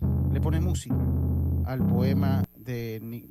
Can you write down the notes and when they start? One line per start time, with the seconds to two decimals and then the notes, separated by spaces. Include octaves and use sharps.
0.02 E2 C3 G3
0.90 E2 C3 G3 C4
1.79 G2 E3 G3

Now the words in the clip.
le pone música al poema de,